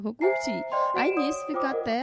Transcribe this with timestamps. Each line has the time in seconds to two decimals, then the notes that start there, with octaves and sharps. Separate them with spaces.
0.21 C5 E5 G#5 A#5 C7
0.72 C5 D5 D#5 G5 C6
0.94 F#4 F#5 D7 E7
1.17 C#5 D5 D#6
1.54 F4 C5 G5 D6 D#6
1.69 A#4 D#5 F#5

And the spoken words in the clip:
vou curtir. Aí nisso fica até